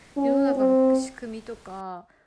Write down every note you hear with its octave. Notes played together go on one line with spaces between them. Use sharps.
C#4
C4